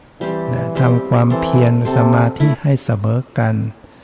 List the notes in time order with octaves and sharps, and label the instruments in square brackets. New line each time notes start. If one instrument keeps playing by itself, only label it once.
[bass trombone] E3 [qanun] G3 C4 G4 C5
[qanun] G3 C4 G4 C5
[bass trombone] E3 [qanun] C4 A4 C5
[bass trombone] C3 [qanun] C4 A4 C5
[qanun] A3 E4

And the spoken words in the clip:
นะทำความเพียรสมาธิให้เสมอกัน